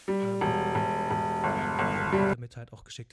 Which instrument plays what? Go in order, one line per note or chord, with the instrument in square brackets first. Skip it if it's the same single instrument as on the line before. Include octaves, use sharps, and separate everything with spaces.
[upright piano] G3
E1
E1
E1
G1
G1
G3